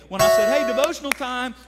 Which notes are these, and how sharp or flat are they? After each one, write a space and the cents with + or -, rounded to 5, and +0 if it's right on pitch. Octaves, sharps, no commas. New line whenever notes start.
F#4 +0 C#5 +0 E5 -5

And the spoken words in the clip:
when I said, hey, devotional time.